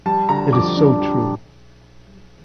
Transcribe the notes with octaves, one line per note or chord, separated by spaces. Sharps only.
G3 A5
D3 A#5
F2 D6
D4
G3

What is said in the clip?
It is so true.